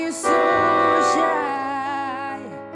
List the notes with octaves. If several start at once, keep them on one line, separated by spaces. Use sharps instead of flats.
B3 C4 D4 F#4 G4 B4